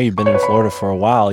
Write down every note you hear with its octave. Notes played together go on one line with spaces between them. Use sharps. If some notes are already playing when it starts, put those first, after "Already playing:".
C#6
C#5
B4
B5